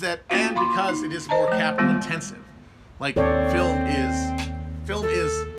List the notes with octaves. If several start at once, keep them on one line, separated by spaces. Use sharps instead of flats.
A#3 C#4 F4 F#4 F5
F5 B5 C6 D6
D#4
C5 D#5 A5 A#5
F3 A3
D#3 G3 G#3 B3 F4
D#2 C4 A4 C#5 D5
A4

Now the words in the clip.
that, and because it is more capital intensive, like film is, film is